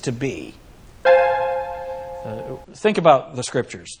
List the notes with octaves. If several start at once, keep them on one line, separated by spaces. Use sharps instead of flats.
C5 F5 G#5 A5